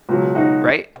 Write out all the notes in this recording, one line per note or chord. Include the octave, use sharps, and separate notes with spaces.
C#2 B2 F#3
D#4 F#4